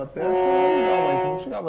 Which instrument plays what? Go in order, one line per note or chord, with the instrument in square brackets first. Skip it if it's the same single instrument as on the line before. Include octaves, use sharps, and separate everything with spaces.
[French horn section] C3 F3 F#3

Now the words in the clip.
até achava legal, mas não chegava